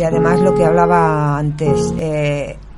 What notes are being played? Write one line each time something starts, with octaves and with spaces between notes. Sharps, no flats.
C#3 F3 A#3 C#4 G#4
F2 C#3 F3 A#3 G#4